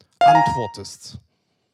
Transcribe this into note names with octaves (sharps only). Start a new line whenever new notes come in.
F5
G#5
A#5